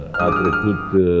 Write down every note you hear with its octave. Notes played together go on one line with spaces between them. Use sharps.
F6
G2 F3 G#3 D#6
D6
D#6
F6
D#6
F6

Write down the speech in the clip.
a trecut